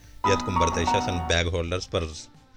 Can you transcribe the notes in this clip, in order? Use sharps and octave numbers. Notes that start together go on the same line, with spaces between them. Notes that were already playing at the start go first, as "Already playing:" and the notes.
B1 B5 D#6
A#5 C#6
B1
F#5 A#5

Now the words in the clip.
i et converteixes en bag holders per,